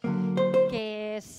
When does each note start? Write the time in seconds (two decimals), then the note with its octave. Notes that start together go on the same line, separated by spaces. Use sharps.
0.04 D3 F#3 A#3
0.37 C5
0.54 C5